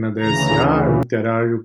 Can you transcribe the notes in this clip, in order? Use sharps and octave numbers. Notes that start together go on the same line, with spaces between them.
D2 C#3 E3 A#5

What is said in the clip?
na DSA, eu interajo